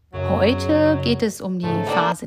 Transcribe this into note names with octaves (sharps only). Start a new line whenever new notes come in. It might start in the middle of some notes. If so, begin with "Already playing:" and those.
F#2 C#3 F#3
G#2 C#3 A3
A#3 D4 G5 A5